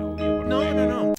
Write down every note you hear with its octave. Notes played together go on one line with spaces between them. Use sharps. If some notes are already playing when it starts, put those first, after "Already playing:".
Already playing: G#3 D#4 G#4 D#5
G#3 D#4 G#4 D#5
G#3 D#4 G#4 D#5